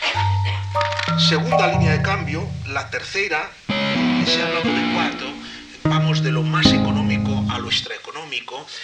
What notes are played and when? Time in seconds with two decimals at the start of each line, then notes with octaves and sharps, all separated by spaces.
0.14 G2 A5 A#5
0.75 D5 A#5 D6 D#6
1.08 E3
1.52 D5 D#5 F#5 G5 C#6
1.73 F2 A2 C#3 F3
3.70 G#3 C#5
3.95 F3 B3
4.28 B4 E5
4.64 A#3 D4
5.85 D#3
6.65 F1 G#2 G#3 C4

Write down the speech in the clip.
Segunda línea de cambio, la tercera, eh, les he hablado de cuatro, vamos de lo más económico a lo extraeconómico,